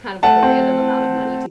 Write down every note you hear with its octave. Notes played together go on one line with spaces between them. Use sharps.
A3 F#5 A5
C4